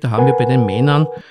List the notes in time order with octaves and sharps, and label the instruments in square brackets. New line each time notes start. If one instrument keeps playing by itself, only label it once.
[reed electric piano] A#4 B4 F#5 G#5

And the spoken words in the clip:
Da haben wir bei den Männern